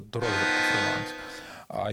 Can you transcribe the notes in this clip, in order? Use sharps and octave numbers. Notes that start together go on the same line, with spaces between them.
D#3 F3 B3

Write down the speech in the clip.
до розвитку фрилансу. А